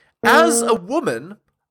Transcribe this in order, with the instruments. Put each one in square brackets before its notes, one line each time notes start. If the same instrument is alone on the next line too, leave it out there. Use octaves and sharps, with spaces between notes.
[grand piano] A#3